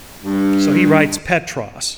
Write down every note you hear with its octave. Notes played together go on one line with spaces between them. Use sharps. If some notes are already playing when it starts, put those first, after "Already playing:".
G2